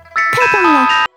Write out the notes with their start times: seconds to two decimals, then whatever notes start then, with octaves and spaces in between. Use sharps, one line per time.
0.16 E6 A6 B6 C#7
0.41 B5 G6 G#6 D#7 E7
0.64 A5 B5 D#6
0.89 G6 A#6 F7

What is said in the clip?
太棒了，